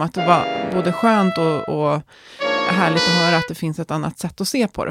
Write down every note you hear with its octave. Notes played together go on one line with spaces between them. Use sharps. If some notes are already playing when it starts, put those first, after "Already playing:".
C#3 E3 G3 A#3 F5
E5
G#2 F3 A#3 D4 C#5
B4